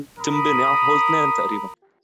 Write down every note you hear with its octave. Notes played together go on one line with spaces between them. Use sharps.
A#4 B5 D#6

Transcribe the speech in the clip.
تنبني على هول اثنين تقريبا.